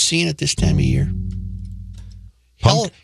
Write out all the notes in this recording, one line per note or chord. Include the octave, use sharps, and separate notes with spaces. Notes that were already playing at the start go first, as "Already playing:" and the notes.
G#1 F#2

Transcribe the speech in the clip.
seeing at this time of year? Hel-